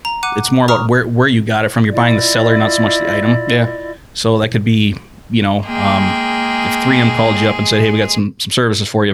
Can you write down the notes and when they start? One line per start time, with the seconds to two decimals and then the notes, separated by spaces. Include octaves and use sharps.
0.05 A#5
0.23 F#5 D6 F#6 D#7
0.68 A#5 C#6 D#6 F6
1.89 E4 F4 D5 D#5
5.65 G#3 A#3 G#4 G5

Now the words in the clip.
It's more about where, where you got it from. You're buying the seller, not so much the item. Yeah. So that could be, you know, um, if 3M called you up and said, "Hey, we got some some services for you,"